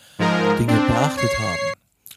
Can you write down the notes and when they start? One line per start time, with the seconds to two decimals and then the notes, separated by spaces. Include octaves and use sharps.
0.19 G#2 F3 G#3 A#4
0.68 C4 D4
1.17 C#5 C7